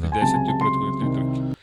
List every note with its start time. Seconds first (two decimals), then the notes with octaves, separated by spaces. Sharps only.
0.12 G#5
0.21 C#2 C3 F#3 A5
0.34 G#5
0.48 A5
0.61 C6
1.01 C2 C3 D#3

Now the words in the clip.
Da. 10. u prethodne tri trke.